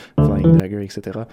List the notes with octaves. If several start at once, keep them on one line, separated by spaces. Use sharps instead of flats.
D2 D3
E3